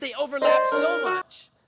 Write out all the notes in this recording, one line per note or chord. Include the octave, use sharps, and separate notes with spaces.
C5 D5 D#5
D4 G#4 A#4 C#5
F#4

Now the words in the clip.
they overlap so much